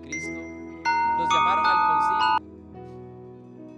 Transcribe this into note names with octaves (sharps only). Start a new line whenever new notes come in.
C7
A#5 F#6 C7
D6 D#6 C#7 D#7
A5 D#6 F#6
A5 B5 F#6 F7